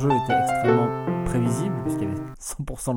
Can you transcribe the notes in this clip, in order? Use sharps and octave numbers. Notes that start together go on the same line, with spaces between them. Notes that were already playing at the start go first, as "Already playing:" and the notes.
Already playing: C3
A5
C4 F#5
F5
F#4
C3 A4
F3
C3
D#3